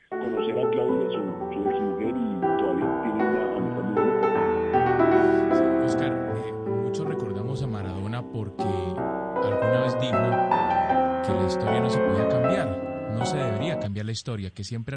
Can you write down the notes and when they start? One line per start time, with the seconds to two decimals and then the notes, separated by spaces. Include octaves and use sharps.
0.11 A3 F#4
0.37 A4
0.50 B2
0.63 A4
0.89 F#3 B4
1.14 A4
1.28 E2
1.40 G4
1.65 B3 G4
2.04 C3
2.42 E3 G4
2.82 C2
3.19 B3 F#4
3.58 B2
3.96 G3 A4
4.23 A4
4.35 E2
4.73 B2 G4
4.86 F#4
4.99 E4
5.11 G3 F#4
5.51 C4 E4
5.89 B2
6.28 A2
6.66 G3
7.05 B3 F#4
7.43 A2
7.82 C2
8.20 C3
8.59 F#3 G4
8.97 C2
9.36 C4 B4
9.51 D#5
9.62 C5
9.74 B2
9.87 D#5
10.13 F#3 E5
10.32 G5
10.51 E2 A5
10.70 G5
10.89 C4 G5
11.28 F#3
11.67 A3 F#5
11.93 C5
12.05 F#2
12.18 D#5
12.44 C4 E5
12.82 D#3
13.21 F#3 F#5
13.40 E5
13.59 D#2 D#5